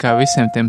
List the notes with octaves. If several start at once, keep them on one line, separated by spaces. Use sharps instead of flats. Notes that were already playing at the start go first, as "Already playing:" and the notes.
F5